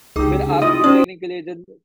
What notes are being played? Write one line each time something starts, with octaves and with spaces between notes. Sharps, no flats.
C#2 D#4 G4 G#4 D6
E4 F4 D#5 D#6
C#4 G4 C5 D5